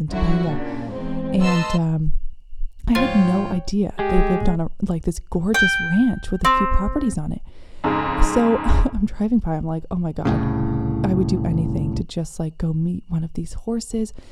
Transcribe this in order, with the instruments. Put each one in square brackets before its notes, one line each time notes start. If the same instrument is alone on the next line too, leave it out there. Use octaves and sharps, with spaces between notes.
[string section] D3 F#3 E4 F#4
A#2 C#3 D4
E2 G#3 C4
B4 D#5 A5 A#5 C6 E6
[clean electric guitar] G#2 F3 [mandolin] F4 [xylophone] C5 F5 A6 [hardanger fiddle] C#5 G5
[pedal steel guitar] G#3 G#4 [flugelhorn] G4
[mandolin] G5
C4
[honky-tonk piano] F2 G#2 C#3
[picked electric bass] C2 A2 C#3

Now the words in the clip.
in Topanga. And um, I had no idea they lived on a like this gorgeous ranch with a few properties on it. So I'm driving by, I'm like, oh my God, I would do anything to just like go meet one of these horses.